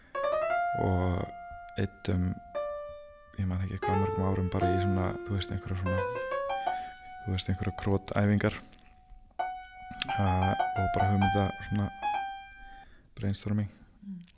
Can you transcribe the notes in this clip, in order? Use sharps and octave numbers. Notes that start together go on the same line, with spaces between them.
C#5
D5
D#5
E5
F5
D5
G#4
A4
F4
C5
B4
C5
C#5
G5
F#5
F#5
G5
G#5
G5
F#5
F5
F#5
G5
G#5
G5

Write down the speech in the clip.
og eittum ég man ekki hvað mörgum árum bara í svona þú veist einhverja svona þú veist einhverja krótæfingar uh, og bara hugmynda svona brainstorming mm.